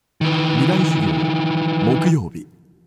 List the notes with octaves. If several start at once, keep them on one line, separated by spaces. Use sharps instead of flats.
D#3 E3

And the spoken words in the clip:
未来授業木曜日。